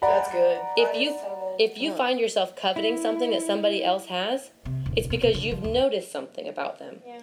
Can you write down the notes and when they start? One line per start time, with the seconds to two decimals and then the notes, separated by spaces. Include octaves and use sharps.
0.02 D5 F#5 A#5 B5
2.76 E4
4.65 C3
4.86 D#1
5.10 B2
5.22 B2
5.34 D3
5.51 F3
5.64 D2